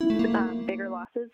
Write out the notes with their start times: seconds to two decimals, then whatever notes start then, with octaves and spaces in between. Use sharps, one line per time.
0.01 E4
0.10 A3
0.19 A#3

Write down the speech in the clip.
um, bigger losses.